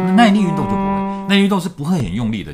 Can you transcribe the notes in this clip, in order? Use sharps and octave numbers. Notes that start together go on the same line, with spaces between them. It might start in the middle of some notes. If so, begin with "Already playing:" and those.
Already playing: F#3
G3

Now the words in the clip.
那耐力运动就不会，耐力运动是不会很用力的。